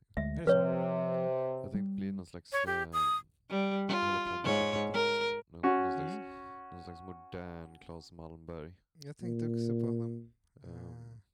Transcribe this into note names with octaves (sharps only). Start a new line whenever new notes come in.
D2 G#3 E5
C3 F3 B4 C#5
G3
C#5
G4
D#6
G3
F4
G#2 C#5
A#4
C#4 F#4
A#2